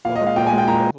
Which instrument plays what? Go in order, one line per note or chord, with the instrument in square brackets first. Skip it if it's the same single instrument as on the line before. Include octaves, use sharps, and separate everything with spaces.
[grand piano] A#2 F5
D#5
G#3
F5
A#2 G5
G#5
G#3
G5
A#2 A#5